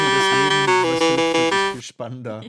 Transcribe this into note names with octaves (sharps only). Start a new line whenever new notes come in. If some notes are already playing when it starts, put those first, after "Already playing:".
Already playing: G3
G3
F#3
E3
E3
E3
E3
G3